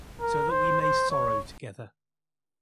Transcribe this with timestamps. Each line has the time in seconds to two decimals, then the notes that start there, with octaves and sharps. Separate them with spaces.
0.21 A#4
0.51 C5
0.81 C5
1.11 C#5